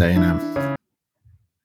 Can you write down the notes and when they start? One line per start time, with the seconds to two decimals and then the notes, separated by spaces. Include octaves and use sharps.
0.16 E3 D4 E4
0.42 D4
0.56 C#3 C#4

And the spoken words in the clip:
to A&M.